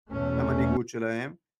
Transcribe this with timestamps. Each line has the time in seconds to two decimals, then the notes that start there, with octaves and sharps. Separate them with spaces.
0.11 E2 B2 A3 C#4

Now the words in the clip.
מהמנהיגות שלהם,